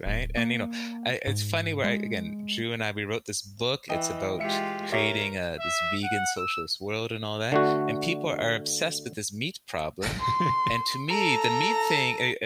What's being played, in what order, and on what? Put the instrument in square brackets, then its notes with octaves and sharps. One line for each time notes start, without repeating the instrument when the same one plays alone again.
[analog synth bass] D1
A#3
G#2
G#3
[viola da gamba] E3 [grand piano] D#5 G5
[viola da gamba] G#3 F4 G4 [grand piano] E5 C#7
[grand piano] G4 C#5 E5 [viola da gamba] A#4
[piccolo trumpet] E5
F#5
E6
[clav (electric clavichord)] D3 A3 F#4
[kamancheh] C6
A4 A#5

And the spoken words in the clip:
right? And you know I, it's funny where I, again drew and i we wrote this book. It's about creating a, this vegan socialist world and all that. And people are obsessed with this meat problem. And to me the meat thing uh,